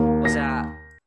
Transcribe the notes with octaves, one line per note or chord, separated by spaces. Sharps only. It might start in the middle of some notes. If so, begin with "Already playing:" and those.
Already playing: D#2 D#3 A#3
A#6